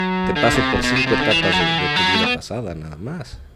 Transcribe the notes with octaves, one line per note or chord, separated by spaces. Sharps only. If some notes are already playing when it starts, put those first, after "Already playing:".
Already playing: F#3
D3
C3
B2
B2
C3
C3
D3
E3
E3
F#3
E3
D3
F#3
A3
B3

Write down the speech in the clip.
te paso por cinco etapas de, de tu vida pasada nada más,